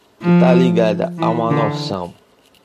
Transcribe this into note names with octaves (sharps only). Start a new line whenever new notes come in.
F3
E3
D3